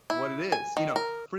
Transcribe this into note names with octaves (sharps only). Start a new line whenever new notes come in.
E4
G#5
D#3
A#4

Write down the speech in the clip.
what it is. You know, for